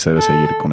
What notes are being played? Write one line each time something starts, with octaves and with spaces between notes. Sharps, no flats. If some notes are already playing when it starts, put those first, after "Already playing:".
A4